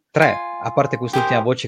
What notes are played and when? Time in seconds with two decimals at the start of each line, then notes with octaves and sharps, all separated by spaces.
0.21 F4 G#5
1.13 G4 G#4 A#4 C5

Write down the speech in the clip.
tre, a parte quest'ultima voce